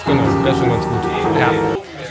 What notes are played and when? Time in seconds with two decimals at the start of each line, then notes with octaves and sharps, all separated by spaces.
0.06 F1 D#2 C#3 F#3 G#4
0.27 G4
0.46 F#4
0.61 F#4
0.65 D#2 D#3 F#3 G4
0.93 F#4
1.04 G4
1.14 G#4
1.24 G#1 G#2 E3 A4
1.36 A4
1.44 A#4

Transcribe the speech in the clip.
Ja, genau, wäre schon ganz gut. Ja.